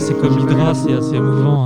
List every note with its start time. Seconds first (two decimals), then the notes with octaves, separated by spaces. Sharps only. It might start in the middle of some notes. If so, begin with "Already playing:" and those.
Already playing: D#3 G#3 C#4
0.22 C3
0.53 D#4
0.84 D#3
1.16 G#3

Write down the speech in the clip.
c'est comme Hydra, c'est assez émouvant